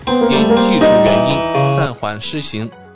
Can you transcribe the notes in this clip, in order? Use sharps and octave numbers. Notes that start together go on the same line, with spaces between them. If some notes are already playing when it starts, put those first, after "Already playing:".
B3 C4
A#3
G3 A3
A#3
C4
G3 D#4
E3
E3
C#3